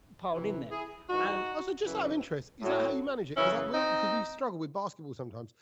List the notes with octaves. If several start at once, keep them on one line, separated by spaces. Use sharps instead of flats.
C3 E3
E4 G#4
G#2 E3 D#4 F#4
F#2 C#3 E3
A2 F#3
F#2 C#3 E3 C#4 E4
C4 D#4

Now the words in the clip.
piled in there, and Oh, so just out of interest, is that how you manage it? Because we because we struggle with basketball sometimes.